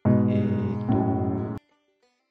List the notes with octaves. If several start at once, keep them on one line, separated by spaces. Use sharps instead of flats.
G#2 B2
F#2 A2